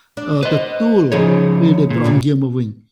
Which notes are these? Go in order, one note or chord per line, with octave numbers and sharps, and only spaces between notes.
D4
B4 C5 D#5
C#3 F3 D#4 G#4 C#5
A#2
A2 C#3 G3